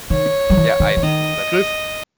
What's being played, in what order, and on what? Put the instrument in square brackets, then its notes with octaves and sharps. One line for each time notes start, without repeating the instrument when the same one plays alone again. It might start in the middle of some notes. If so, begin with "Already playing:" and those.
[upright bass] D#3 [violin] C#5
[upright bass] F#3
E3
D#3
E3
[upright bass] D#3 [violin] D#5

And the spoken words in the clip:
Ja, eins. Ich bleibe Chris?